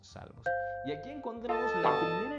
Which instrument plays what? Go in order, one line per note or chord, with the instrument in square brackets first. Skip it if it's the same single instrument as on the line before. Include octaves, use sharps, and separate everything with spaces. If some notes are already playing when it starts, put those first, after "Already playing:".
[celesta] C5 F5 G6
[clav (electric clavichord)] F4 [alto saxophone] A4 [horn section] D#5 A5
[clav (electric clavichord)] G2 B2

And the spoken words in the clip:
salvos. Y aquí encontramos la primera